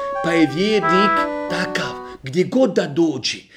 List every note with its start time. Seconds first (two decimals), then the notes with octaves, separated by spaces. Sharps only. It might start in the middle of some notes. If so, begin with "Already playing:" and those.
Already playing: C#5
0.15 G5
0.48 G4
0.83 E4 B4
1.16 D4
1.49 F#4
1.82 B3